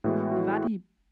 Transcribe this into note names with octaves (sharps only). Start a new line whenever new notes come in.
A2 E3 G#3 B3 F#4
F#4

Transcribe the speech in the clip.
Wie war die